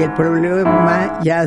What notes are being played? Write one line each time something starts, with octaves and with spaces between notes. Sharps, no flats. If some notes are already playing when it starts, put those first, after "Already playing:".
Already playing: G#2 E3
G#2 E3 E4